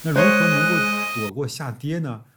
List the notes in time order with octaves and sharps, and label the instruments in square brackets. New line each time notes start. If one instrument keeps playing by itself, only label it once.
[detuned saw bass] G#3 [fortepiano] C5 C#5 [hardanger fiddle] D#5 [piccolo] F#6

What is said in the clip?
那如何能够躲过下跌呢？